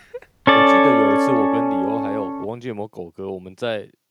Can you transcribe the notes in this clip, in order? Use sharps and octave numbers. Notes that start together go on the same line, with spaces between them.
C#4 A4 D5